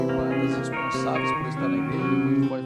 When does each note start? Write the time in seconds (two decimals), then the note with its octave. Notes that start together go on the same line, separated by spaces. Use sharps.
0.09 A#3
0.31 C#4 G#4
0.51 A#3
0.72 D#4 A#4 C#5
0.94 A#3
1.15 D#4 A#4 C#5
1.35 D#3
1.57 F#3 C#4
1.77 D#3
1.99 F#3 C#4
2.20 C#3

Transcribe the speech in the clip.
uma das responsáveis por estar na igreja. Depois a gente pode